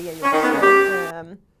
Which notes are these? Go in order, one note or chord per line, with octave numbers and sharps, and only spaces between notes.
C#4
D#3
B3
C#3
G4